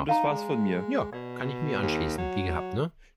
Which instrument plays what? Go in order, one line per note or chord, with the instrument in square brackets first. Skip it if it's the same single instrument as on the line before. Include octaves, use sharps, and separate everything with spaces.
[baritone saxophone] D#4 [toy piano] F5 A#5
[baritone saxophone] G#3
[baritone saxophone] B2 [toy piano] D5
[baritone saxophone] D#2
F#3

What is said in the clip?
Und das war's von mir. Ja, kann ich mir anschließen, wie gehabt, ne?